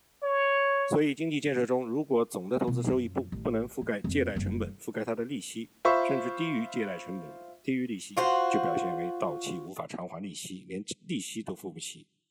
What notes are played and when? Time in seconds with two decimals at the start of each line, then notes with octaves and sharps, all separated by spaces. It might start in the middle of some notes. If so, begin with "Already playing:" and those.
0.23 C#5
2.67 B2
2.87 F#2 F3
3.32 A1
3.81 A#3
4.04 F2 G#3
4.35 F#1 G2
5.85 F4 C5 E5 B5 C#6
8.17 F4 F#4 C5